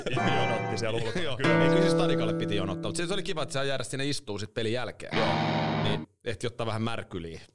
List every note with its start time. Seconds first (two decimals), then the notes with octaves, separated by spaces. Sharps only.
0.17 G2 A#2 D#3 F#3 F4 G5
1.44 D3 E3 A#4
5.13 D#2 A2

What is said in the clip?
jonotti siellä ulkona Joo, kylmässä. ei kyllä se Stadikalle piti jonottaa, mutta se oli kiva, että sä jäädä sinne istuu sit pelin jälkeen. Joo. Niin ehti ottaa vähän märkyliä.